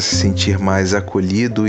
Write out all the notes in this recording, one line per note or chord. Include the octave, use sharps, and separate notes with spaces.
F#2 C4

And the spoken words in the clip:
se sentir mais acolhido